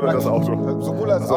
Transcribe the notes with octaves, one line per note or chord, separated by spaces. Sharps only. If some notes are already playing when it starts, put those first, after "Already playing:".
Already playing: E3 G#3 C#4
A2
E3
G#3
C#4
A2